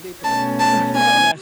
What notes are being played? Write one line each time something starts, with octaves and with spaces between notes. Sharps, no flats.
B2 A3 C#4 A5
A5
G#5